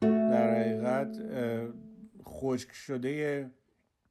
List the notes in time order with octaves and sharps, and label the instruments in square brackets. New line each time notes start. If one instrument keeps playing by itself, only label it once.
[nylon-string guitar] A3 F#4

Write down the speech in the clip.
در حقیقت خشک شده